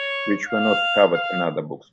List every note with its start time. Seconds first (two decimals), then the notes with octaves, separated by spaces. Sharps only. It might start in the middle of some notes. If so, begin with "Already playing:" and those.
Already playing: C#5
0.49 F5
1.13 F5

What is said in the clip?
which were not covered in other books.